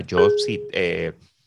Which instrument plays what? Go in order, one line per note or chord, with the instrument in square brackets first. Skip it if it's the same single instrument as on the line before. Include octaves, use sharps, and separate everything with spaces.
[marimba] G#4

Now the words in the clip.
Yo sí, eh,